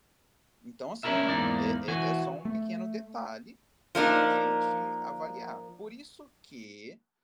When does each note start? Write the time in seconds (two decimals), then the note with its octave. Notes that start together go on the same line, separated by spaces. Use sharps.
1.03 C#4 D4 E4 F4 A#4 E5
1.28 E2 G#2 A#3 D#4 D5
1.88 E3 F#4 G#5
2.45 A3
3.95 F3 A#3 D4 D#4